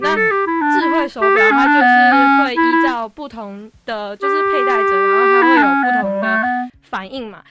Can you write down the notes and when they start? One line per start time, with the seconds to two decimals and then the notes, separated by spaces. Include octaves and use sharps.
0.01 G4
0.16 A4
0.31 G4
0.47 E4
0.61 D4
0.81 E4
1.21 G4
1.36 A4
1.51 C#4
1.66 D4
1.81 B3
2.12 C#4
2.56 E4
2.72 E4
4.22 G4
5.42 E4
5.57 D4
5.63 C#4
5.83 B3
6.02 G3
6.23 A3
6.43 B3